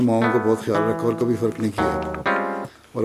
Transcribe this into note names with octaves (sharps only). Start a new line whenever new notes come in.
A3 B3
E3
D#2 F#3
G3 G#3 C4 C#4 F4